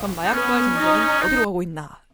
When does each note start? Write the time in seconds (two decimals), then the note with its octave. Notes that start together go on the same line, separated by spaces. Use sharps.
0.24 D#4
0.33 B3 C#4
0.78 D#4
1.21 D#4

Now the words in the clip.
그럼 마약과의 전쟁은 어디로 가고 있나?